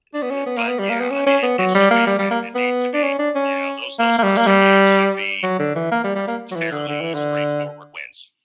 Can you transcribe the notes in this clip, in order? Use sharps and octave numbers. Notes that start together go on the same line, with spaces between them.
D4
B3
C#4
B3
A#3
B3
G3
A#3
B3
C#4
C#4
B3
F#3
G3
A#3
G3
G3
A#3
B3
D4
C#4
D4
C#4
A#3
A#3
G3
A#3
G3
F#3
D3
E3
A#3
G3
G3
A#3
F#3
E3
D3
D3
E3
D3